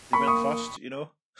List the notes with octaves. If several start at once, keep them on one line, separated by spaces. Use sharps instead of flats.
A#3 B5 C#6
C#6 D#6